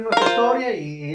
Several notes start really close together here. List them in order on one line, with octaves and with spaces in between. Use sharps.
F5 A#4 C5 F4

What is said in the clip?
nuestra historia y